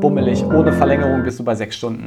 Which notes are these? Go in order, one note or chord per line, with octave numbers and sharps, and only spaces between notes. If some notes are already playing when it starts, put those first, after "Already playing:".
Already playing: G3
F1
F2 F6
A6
E3 G6
F6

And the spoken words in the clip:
bummelig, ohne Verlängerung bist du bei sechs Stunden.